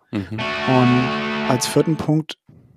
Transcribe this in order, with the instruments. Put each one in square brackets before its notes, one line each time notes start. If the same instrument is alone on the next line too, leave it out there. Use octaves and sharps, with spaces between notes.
[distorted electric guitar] A3 F#4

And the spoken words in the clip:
Mhm. Und als vierten Punkt